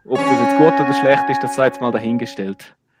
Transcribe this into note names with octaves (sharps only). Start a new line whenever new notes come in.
C#4 F#4 C#5 G#5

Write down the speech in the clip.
Ob das jetzt gut oder schlecht ist, das sei jetzt mal dahingestellt.